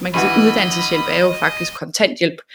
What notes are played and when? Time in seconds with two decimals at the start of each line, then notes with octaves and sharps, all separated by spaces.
0.14 G2 E3 F#4 D#5 B5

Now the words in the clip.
Man kan sige, at uddannelseshjælp er jo faktisk kontanthjælp.